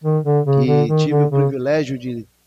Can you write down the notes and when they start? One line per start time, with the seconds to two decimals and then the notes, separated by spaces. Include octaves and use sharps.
0.04 D#3
0.25 D3
0.46 C#3
0.67 D3
0.89 D#3
1.10 D3
1.31 C#3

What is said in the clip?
que tive o privilégio de